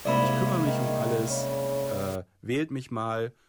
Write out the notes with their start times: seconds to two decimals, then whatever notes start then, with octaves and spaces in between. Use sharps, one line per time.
0.05 C2 G#2 A#3 D5 E5 B5
0.66 D#3
1.29 C#3